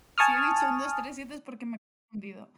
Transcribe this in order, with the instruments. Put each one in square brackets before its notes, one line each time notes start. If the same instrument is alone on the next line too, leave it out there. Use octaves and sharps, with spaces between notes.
[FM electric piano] G#5 A5 C#6 D#6 F6